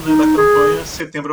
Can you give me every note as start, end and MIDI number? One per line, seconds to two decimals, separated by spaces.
0.06 0.35 63
0.37 0.75 68